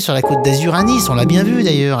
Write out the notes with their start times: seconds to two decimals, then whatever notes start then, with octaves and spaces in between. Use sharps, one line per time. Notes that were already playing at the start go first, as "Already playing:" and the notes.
0.23 G#4 C#5 D#5 G#5
0.77 B1 G5 D6
1.19 F3 G3 D#4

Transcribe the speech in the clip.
sur la côte d'Azur à Nice. On l'a bien vu d'ailleurs